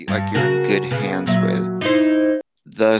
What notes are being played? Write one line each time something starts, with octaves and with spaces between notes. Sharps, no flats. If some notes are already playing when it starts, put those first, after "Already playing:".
G2
C#3 F#4 A#4
C#3 B3
A#2 F#3 E5
D#4 E4 C5